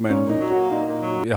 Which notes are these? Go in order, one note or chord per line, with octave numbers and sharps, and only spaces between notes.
A#2 C#4
A#2
D#4
F#3
F#4
A#3
A#2 D#4
A#2
F#3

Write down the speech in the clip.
men jag